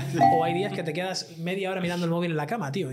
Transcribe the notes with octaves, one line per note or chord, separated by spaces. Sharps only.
D4 F5 G5